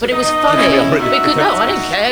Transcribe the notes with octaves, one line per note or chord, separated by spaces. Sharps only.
B3 D#4 D#5
C#4 E4
D#4 F#4 E5
E5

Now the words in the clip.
but it was me, funny really because no, I don't care.